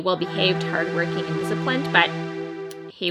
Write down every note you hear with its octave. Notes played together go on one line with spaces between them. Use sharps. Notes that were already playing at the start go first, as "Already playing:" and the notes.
E3 G4